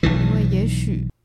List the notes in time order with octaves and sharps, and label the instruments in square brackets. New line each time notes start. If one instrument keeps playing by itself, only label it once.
[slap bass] B1 D#3 E3